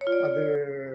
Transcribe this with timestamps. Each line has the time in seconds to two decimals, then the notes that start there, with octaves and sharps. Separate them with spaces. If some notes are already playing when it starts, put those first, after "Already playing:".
0.01 C#5
0.07 F4
0.12 D5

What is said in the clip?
அது